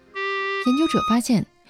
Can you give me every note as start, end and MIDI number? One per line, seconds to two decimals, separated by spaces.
0.14 0.62 67
0.64 1.13 87